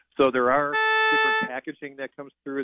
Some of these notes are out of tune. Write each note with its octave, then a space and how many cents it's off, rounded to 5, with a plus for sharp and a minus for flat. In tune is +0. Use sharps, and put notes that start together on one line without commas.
A4 -5